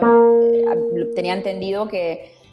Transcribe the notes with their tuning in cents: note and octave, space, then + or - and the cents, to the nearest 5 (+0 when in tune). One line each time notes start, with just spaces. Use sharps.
A#3 +0